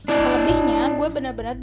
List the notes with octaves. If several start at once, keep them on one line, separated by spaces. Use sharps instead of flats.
D4 E4 D5 D#5